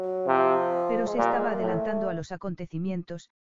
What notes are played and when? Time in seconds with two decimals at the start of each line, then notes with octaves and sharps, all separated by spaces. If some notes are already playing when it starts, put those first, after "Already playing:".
Already playing: F#3
0.27 C3 F3
1.08 G#3
1.17 A#2 G3
1.32 G#3
1.46 A3
1.55 A#3
1.61 A2 A3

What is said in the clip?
Pero se estaba adelantando a los acontecimientos,